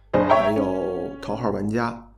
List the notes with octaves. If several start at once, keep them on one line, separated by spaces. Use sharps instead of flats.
F#1 D4 G#4 C5 D#5
C#5 E5 G5 A#5
C#4